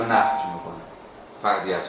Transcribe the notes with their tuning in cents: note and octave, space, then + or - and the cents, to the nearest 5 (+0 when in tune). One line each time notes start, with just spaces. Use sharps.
E5 +0 G5 +0 A#5 +0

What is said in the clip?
نفی می‌کنه. فردیت